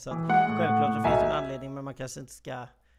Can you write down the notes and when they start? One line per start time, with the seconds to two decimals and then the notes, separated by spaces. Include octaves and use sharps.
0.11 E3
0.29 G#3 F#5
0.48 A2
0.66 A2
0.86 A2
1.04 B1 E5 G#5